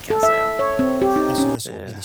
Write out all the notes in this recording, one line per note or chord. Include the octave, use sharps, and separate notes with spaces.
A4
E5
C#5
C4
G4
D#4
C#4